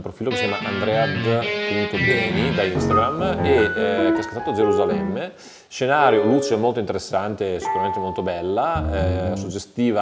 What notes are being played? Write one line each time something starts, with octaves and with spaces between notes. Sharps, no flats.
B3
A4
A#2
D3
A#2
G#3
G3
E2
F3
F#1
D#6
E1
F2
F#6
A3
E4
A#5
G#5
G#4
G3
D4 G#4 C#5
G4 A5
D#2
F2
G2